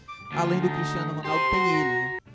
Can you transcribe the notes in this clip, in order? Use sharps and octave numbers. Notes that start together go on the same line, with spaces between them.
D6
D2 F4
D#4
G4 C5 C6
F#4
A#5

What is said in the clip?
além do Cristiano Ronaldo tem ele, né?